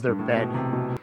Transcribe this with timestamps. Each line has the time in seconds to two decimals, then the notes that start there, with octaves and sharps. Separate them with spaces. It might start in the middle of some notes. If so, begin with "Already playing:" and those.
0.08 G2
0.19 A2
0.36 B2
0.54 C3
0.73 B2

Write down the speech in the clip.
their bed,